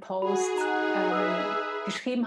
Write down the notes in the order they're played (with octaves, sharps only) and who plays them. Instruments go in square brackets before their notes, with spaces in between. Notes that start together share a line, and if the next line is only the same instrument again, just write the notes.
[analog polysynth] F#4 [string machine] G#4 [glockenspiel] B5
[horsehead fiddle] D#4 [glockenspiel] A#5 F#6
[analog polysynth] B4 E5 [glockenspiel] D#6 E6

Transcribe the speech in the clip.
Post ähm, geschrieben